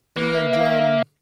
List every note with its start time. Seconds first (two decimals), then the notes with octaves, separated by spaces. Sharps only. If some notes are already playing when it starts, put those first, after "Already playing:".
0.16 A#3 B4
0.35 E5
0.47 E5
0.53 F5
0.70 E5
0.81 E5